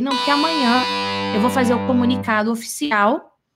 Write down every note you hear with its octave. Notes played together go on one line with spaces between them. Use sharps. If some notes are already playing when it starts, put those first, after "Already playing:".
G2 B4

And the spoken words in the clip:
Não, porque amanhã eu vou fazer o comunicado oficial